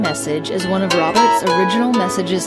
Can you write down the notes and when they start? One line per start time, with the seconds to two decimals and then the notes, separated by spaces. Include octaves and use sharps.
0.05 F6
0.60 D4
0.90 C#4 G4 C5
1.15 E4 A#4 E5
1.47 B4 G#5
1.94 B3